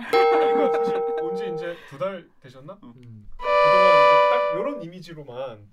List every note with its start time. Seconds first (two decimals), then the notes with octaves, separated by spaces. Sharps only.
0.13 A#4 G5
3.43 B4 D5